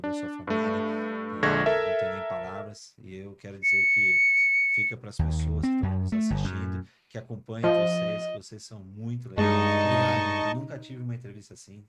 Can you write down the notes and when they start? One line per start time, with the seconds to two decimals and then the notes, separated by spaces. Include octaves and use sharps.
0.04 D4
0.47 G2 A3
1.43 A#1 D3 G#3 C#6 G#6 A#6
1.66 A4 A#4 E5
3.63 C#7
5.19 D#2
5.63 C4
5.83 F#2
6.12 A3
6.30 G1
6.44 F#2
7.64 F3 D#5
9.38 G2 G#3 D#4 D#5 A5 C#6